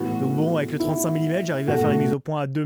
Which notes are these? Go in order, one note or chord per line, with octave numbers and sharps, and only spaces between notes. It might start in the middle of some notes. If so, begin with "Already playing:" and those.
Already playing: A2 E3 B3 F#4
E4
B2 A3 F#4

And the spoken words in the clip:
Donc bon, avec le 35 mm, j'arrivais à faire les mises au point à 2